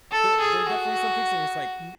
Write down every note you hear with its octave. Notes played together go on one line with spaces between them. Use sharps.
A4
G#4
F#4